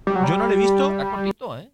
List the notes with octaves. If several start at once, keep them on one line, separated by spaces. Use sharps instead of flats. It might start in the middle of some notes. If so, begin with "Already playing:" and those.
G3
F#3
G3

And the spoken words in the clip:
Yo no le he visto, está cortito, ¿eh?